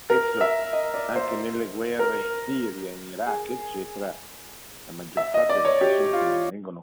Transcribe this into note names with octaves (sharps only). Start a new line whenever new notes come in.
A#4
E5
D#5
D5
C5
A#4
G#4
E5
D#5
D5
C#5
G4
F4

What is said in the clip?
spesso anche nelle guerre in Siria, in Iraq, eccetera, la maggior parte delle persone che vengono